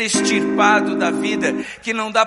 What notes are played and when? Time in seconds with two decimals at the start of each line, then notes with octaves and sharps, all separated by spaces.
0.14 G#3 C4 D#4 E4 G4 D#5